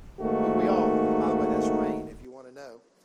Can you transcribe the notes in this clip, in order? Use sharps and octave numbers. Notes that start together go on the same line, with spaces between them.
G#2 D#3 A3 A#3 F#4